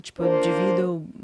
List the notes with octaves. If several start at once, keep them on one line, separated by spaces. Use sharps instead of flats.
A#3 D4 F4 C5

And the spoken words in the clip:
Tipo, eu divido